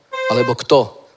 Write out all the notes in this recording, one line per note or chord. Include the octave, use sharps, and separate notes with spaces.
C5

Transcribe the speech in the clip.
Alebo kto?